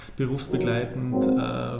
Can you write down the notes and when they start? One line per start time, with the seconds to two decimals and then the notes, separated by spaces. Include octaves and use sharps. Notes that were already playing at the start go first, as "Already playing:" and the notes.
0.46 F2 D#3 F#3
1.09 G#2 F#3 A#3 C4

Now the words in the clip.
berufsbegleitend äh,